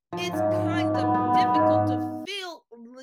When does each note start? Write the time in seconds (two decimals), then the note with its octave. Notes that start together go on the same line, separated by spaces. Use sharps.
0.13 F3
0.33 G#2
0.54 F3
0.74 G#2
0.94 B3
1.14 B3
1.35 B3
1.55 G#2